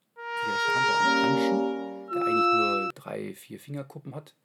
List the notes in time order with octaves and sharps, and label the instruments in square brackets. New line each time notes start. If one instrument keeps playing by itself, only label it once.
[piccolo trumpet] A#4
[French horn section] G#4
G3 A#3 C#4
[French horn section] F4 [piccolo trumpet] E6